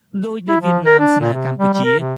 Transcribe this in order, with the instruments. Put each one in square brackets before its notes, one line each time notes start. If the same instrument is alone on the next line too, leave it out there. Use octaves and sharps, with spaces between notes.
[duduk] E4
F3
A#4
D4
A#2
C3
G3
G3
A#4
C3